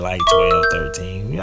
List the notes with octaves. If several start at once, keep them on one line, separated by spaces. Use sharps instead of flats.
D6
A#4 E5 C#6
E6
G6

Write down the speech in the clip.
like 12, 13. You know,